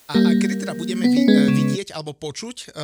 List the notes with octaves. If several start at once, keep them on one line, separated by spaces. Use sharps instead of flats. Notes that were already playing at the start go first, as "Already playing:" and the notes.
G3 A#3
B3
C#4
G#3 B3
C#3